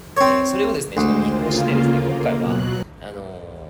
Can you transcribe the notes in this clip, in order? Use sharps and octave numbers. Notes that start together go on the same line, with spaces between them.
C4 C#5
D2 G#3 C5
C#3 A#3 F4
A#3
B2 F#3 F#6